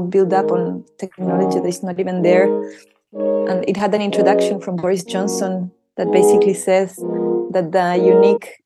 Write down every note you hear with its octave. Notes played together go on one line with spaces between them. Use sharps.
D#3 G#3 D#4 A#4
D#3 F#3 C#4
G#3 D#4 A#4 C#5
G#3 D#4 A#4 C#5
F#3 C#4 G#4 B4 D#5
A#2 F#3 A#3 C#4
G#3 B3 D#4 G#4
F3 G#3 B3 F4 A#4
A#2 G#3 D#4 A#4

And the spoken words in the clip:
built up on technology that is not even there. And it had an introduction from Boris Johnson that basically says that the unique